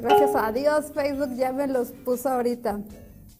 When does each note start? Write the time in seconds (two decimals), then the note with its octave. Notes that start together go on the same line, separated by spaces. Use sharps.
0.10 G#4 F#5 G#5